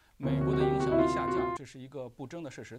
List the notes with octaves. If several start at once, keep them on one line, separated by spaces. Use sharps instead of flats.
D2 C3 F3 A#3 C#4
F#4
F#4
G4
F#4
E4
F4
F#4
F4